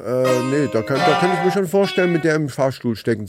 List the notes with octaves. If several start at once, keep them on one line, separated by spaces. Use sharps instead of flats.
D#4 C5 D#5
F3 G3 A3
F#4